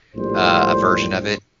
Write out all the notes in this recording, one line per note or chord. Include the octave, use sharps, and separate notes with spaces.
A#1 A2 G3 C5